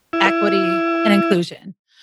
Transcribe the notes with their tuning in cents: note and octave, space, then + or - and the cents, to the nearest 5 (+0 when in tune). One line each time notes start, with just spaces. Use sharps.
E4 +20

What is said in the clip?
equity, and inclusion